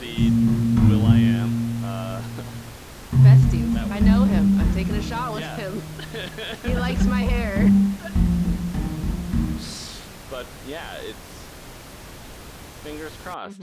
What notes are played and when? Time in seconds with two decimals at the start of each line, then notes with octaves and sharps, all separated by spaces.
0.18 A#2
0.47 A#2
0.77 G#2
1.05 A#2
3.12 C3
3.42 A#3
3.72 G#3
4.01 G3
4.31 G3
4.60 F3
4.90 D#3
6.67 F3
6.97 G3
7.26 G#3
7.56 G3
8.15 F3
8.45 F3
8.74 D#3
9.03 F3
9.33 D#3